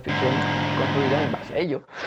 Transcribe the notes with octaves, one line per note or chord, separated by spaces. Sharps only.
G#2 D3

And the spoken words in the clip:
ficción construida en base a ello.